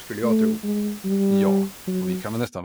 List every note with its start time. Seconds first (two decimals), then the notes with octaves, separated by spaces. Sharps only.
0.23 A3
0.63 G#3
1.05 G3
1.87 F#3